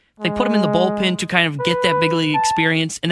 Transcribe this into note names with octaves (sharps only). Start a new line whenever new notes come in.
G#3
B4
A5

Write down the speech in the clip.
They put him in the bullpen to kind of get that big league experience, and